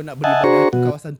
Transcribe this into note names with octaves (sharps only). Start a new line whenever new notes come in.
D#5 E5 F#5 G#5 A5
D4 F#4 G#4 C5 A#5 C#6
B2 F#4